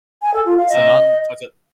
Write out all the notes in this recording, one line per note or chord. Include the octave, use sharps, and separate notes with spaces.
G#5
A4
F4
F5
D#5